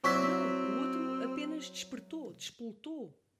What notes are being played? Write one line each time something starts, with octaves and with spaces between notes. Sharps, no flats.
F#3 C4 E4 D5 C#6 B6